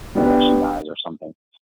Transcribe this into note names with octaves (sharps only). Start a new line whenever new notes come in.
G3 B3 D4 G4